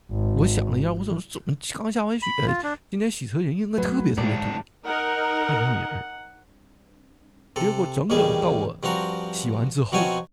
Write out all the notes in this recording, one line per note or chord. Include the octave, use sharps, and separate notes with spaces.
G#1
B5
F4
D4
F#3 A3 B4
G#1 A2 D4 D5
D#4 A#4 F#5
C3 A4
A1 D#2 D#3 G3 G#4
G2 F3 C4 F#4 A#5
B2 F3 F#3 C4 C#5 G#5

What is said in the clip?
我想了一下，我怎么怎么刚下完雪，今天洗车人应该特别特别多，还没有人儿。结果整整到我洗完之后，